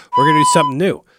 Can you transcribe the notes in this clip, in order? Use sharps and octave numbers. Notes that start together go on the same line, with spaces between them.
B5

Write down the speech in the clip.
We're gonna do something new.